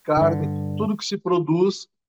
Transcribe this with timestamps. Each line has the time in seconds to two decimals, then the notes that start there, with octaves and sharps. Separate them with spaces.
0.17 G2 D3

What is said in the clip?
carne, tudo que se produz